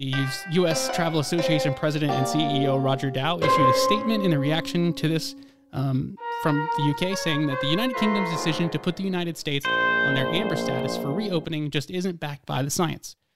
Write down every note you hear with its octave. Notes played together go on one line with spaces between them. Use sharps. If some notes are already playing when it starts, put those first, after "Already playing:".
G4
C4
F#5
C4
A#3 G4 D5 C6
C4 C#4 C5
A#4
C#5
C5
A3 E4 F4 B4 A#5 C6
G#2 D#3 F3 F#3 G#3 A3
A#1 C5